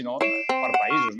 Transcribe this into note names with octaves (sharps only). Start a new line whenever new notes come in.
E4 C#5 C7 D7 E7
C4
F#5
C#6 F6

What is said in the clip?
sinó per països,